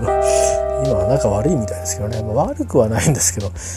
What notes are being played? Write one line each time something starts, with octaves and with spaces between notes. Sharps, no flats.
G4 D#5 E5 F#5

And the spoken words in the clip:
今は仲悪いみたいですけどね、まあ、悪くはないんですけど、